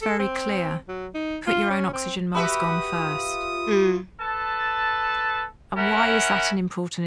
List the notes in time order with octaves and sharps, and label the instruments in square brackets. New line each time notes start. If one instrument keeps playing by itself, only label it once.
[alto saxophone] A4
C4
F#3
D#4
F4
C#4
C4
[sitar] F#4 G4 B4 [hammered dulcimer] E5 B5 [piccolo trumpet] D#6
[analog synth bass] F4
[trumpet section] A4 B4 A5
C#4 E4 A#4 F#5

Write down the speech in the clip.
very clear. Put your own oxygen mask on first. Mm. And why is that an important